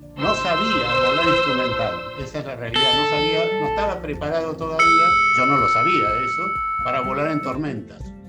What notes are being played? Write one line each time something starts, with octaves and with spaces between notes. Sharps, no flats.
C5 E6
A4
E6 C#7